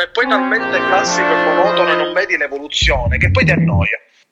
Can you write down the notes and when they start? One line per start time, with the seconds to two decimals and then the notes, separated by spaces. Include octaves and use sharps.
0.23 C4 C#4
0.56 A#1 C3 C4 G4
1.07 F3 A3 D4
1.65 F3 E4 C5 D#5
2.82 A1
2.95 E1
3.06 D2
3.23 F#2
3.42 D#3
3.57 E3
3.73 F2